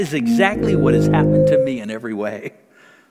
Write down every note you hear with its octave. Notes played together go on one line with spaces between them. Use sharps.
A#3
G#1 A#4
A#4
C5